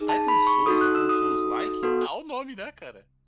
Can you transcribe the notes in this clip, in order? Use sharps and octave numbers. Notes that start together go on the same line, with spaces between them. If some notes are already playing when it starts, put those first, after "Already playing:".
Already playing: D#4 G#4
A5
B5
C#6
D#4 F#4 A4 D#6
F#6
E6
D#6
B3 F#4 A4